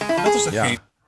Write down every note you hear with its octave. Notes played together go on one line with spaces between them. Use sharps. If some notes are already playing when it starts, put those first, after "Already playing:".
G#3
E4
F3
G#4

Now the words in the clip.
Dat is toch Ja. geen...